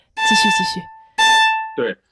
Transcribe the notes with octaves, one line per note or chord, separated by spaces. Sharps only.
A5
A5